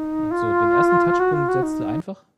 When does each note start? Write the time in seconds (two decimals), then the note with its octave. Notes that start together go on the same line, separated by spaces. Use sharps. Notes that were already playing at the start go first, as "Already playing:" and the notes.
Already playing: D#4
0.32 F4
1.20 F#4
1.33 F4
1.48 F#4
1.63 D#4